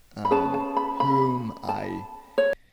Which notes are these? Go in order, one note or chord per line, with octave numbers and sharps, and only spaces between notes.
B5
C#4 G#4 B4 A5
A5
B5
B5
A5
C#5